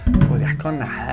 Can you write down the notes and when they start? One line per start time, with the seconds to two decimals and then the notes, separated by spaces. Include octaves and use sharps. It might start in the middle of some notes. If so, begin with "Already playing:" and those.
0.07 B3
0.14 F#3
0.21 D3